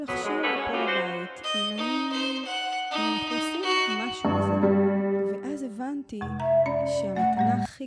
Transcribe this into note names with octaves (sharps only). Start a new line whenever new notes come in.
F2 F#3 B3
F#2 G#3
G3 A#3 A4 B4 C#5 F#5
C#4
G3 C4 D#4 F4 F#4
F#4 C5
D#5
D#4
C5
F#5
D#4
D#4
F#4
G2
G3
F2 C3 G#3
E5 A#5
C#4 D5 A#5
A3 F#5
A2 G3 A#3 F#5